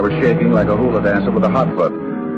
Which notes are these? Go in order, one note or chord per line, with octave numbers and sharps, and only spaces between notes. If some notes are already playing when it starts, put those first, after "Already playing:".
Already playing: C2 C3
D#3
E3
F3
C2 A#2
G#3
G3
F#3
E3